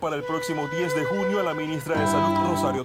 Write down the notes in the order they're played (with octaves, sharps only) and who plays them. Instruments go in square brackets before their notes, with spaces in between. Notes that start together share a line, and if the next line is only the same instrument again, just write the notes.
[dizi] B4
[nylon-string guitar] G2 G5 [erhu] E4